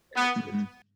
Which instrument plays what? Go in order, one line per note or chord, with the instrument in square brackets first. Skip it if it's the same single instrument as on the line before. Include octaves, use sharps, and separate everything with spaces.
[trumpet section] B3